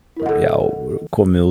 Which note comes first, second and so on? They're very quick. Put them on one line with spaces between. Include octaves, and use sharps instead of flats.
E4 A#4 D#5 F#5 A4